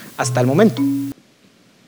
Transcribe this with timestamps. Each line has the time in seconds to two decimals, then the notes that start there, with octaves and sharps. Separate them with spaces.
0.23 B2
0.78 C#4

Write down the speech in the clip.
hasta el momento.